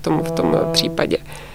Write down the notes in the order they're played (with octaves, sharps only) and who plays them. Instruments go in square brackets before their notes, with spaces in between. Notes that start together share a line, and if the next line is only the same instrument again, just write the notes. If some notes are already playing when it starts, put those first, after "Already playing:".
[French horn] E3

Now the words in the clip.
tom, v tom případě.